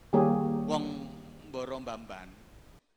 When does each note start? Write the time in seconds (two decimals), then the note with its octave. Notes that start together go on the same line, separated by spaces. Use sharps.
0.13 D#3 G3 A#3 G4 G#4 C#5